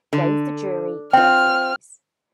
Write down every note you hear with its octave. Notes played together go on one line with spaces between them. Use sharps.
D3
C4 F4 G5 F6